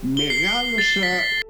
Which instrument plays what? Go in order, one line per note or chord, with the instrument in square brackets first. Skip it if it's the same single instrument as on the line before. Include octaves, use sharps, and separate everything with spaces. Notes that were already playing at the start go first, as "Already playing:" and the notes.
[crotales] G7
C7
A6
B6